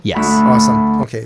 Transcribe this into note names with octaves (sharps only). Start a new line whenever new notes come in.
D2 B5